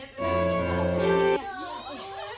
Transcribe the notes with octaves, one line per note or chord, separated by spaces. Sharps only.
F2 E4 C#5
F2 C5
G4 A4 C5